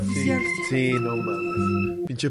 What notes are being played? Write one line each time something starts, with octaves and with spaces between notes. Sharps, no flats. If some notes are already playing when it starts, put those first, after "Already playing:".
Already playing: G2
C6
F3
F3
F3 E6
F3
G2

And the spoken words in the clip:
Sí, oficial. sí, no mames. Pinche